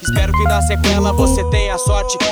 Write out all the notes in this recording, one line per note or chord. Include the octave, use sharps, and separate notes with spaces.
F#6
C6
F5
G3
C4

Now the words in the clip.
Espero que na sequela você tenha sorte.